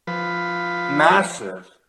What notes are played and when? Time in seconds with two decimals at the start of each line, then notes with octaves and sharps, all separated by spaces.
0.07 F3 B4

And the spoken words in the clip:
massive